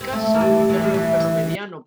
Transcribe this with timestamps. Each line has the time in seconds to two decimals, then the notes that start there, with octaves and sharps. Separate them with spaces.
0.01 C4
0.13 A3
0.34 E3
0.41 G3
0.69 E3
0.82 G3
0.94 E3